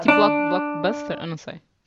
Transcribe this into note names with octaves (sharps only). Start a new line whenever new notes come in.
D4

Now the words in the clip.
Tipo block, blockbuster, eu não sei.